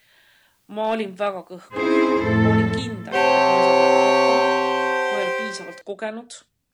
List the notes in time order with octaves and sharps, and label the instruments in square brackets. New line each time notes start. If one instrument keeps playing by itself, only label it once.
[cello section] C4 C#4 D#4 E4 G#4 C5
F2 A2 A3 A4
[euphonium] C3 [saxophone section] G4 C5 [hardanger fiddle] C#5 [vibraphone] F#5 A5